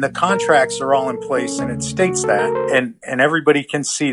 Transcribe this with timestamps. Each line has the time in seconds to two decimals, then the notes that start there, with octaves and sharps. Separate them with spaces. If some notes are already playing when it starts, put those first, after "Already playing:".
Already playing: C2 A#2 F#3 A#3
0.29 A#4
0.94 A4
1.37 C#4
1.58 D#2 C#3 A3 C#4
2.01 F#4
2.24 A4
2.39 A#4
2.55 C5